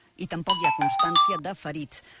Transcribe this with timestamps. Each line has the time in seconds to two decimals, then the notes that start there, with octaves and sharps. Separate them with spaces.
0.50 B5
0.64 A5
0.81 G5
0.99 D#6
1.16 D6